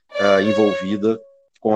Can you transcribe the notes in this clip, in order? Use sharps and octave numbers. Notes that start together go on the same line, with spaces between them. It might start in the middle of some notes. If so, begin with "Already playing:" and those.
D5
C#5